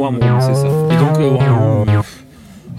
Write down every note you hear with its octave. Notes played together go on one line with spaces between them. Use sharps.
B2
C3
C#3
D#3
E3
D3
D#3
C#3
C#3
A#2
A2
G#2
G#2